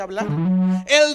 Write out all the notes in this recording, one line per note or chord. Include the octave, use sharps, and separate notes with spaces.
G#3
D3
E3
F#3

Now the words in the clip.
hablar, el